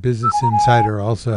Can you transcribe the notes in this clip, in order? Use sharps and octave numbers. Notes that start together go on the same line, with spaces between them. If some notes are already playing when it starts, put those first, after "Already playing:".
E6
G#5
A#5
G#5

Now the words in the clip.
Business Insider also